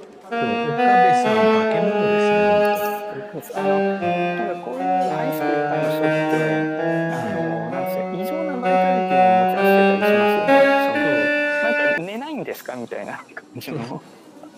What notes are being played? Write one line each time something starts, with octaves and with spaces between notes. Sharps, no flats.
A#3
B3
A3
G#3
G3
F3
F#3
D#3
D3
D#3
D#3
D#3
E3
E3
F#3
F#3
F#3
F#3
G3
G#3
C#4
D4